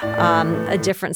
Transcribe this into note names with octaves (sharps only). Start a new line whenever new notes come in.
A2 D5
E3 A3
A2
E3 A3
A2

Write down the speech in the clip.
um, a different